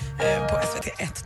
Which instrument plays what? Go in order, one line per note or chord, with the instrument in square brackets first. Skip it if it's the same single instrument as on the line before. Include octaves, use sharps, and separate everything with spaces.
[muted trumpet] A#3 [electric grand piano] A#4 D#5 [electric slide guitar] G#5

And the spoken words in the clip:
eh, på SVT1